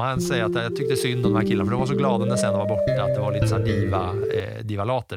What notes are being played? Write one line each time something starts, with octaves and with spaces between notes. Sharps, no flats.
F3 F4
F4
G4
A4
G4
G3 D#4
G4
F4
G3 G4
A4
A#4
C5
D5
D#5
D5
D#5
D5
C3 D#5
C5
D5
C5
D5
A2 C5
A4
A#4
G2 A4
F4
G4
A4